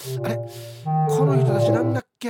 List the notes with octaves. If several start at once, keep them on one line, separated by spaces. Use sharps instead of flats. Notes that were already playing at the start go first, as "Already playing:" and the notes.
C3
A#2
D#3
D3
C3
A#2
A#2
A2